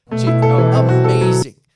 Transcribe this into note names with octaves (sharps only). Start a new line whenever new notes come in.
B2 A3
E4
A4
E3
C4
F#4
A4
F#3